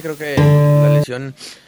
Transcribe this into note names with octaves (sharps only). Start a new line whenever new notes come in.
D3